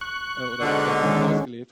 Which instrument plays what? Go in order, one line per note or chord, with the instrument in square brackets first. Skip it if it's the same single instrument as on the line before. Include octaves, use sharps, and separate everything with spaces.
[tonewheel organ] C#6 F#6
[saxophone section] G#2 B2 D3
[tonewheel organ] D#3 G#3 C#4